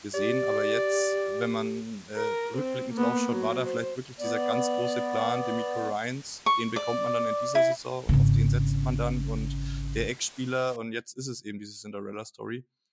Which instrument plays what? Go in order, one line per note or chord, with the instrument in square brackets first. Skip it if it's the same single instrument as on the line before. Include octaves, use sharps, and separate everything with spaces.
[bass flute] G4 [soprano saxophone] D5
[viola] A#4
C4
A#3 B3
F#3
C5
[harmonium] B3 D5
[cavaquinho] C#6
D5
E4
[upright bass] G#1 C#3